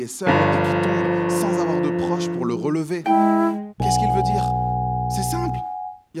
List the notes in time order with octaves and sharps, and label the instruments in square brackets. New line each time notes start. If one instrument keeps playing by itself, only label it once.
[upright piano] G1 G2 [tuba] F3
[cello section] G#3 [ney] E4 [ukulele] G5
[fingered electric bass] B1 [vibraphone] F#5 G#5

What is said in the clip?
est seul et qui tombe sans avoir de proche pour le relever. Qu'est-ce qu'il veut dire? C'est simple, il n'y